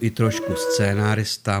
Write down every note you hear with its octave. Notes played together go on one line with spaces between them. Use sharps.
D5
E4
C#5
B4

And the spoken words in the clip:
i trošku scénárista,